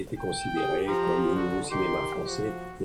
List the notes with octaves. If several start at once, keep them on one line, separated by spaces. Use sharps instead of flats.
G5
G4 G#4
F3 A#5
D3 F#4
D#3 G4 C6
F3 F#4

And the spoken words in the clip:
était considérée comme le nouveau cinéma français. Il